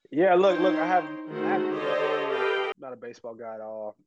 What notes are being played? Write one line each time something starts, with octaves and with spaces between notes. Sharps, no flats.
D#4 E4 C5 C#5 G5
D#3 G#3 A3 F#4 C5
G4 A4 C5 C#5 D#5
G4 A4 B4 D#5 F5 G5